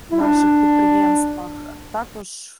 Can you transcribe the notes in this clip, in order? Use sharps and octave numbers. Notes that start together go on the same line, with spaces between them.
E4
D4